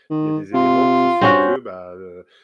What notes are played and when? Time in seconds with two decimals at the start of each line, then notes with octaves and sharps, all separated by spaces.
0.11 D#3
0.53 C3 F4
1.21 G2 C4 C#4 F#4